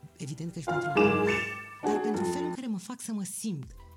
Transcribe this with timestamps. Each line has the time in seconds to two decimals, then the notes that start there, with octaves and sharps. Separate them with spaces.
0.67 F4 F5 F6
0.95 F#1 G#2 G#3 G#4 D6 E7
1.27 A6 C#7 E7 F7
1.83 D4 F#4 G#4
2.14 F2